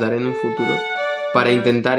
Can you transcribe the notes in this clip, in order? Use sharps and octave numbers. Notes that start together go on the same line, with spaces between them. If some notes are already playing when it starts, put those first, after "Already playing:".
A4
F#5
D5
G3